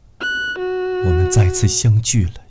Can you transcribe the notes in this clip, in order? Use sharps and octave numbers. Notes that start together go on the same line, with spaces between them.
F#6
F#4